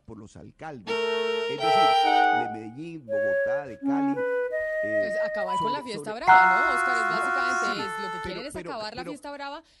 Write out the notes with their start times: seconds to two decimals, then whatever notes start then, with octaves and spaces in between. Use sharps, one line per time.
0.87 A3 A#4
1.60 A4 A#4 E5 G5
2.04 D#4 G#4 F#5
3.09 C#5
3.83 C#4
4.15 B4
4.51 D#5
5.47 B5
6.28 F4 F#4 F#5 A#5 E6 F#6 C7
7.79 A4